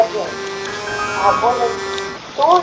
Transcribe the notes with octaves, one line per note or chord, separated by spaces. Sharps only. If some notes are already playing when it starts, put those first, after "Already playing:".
Already playing: F3
G3 G6
G#3 G#6
G6
D#6
F6
C#6
D#6
G3
G3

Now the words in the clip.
adiante? A raposa Tu,